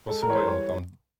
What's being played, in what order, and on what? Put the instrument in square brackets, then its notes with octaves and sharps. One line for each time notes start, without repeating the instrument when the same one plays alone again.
[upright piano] G#3 A4
A#4
E3 C#5
C5
G3 C#5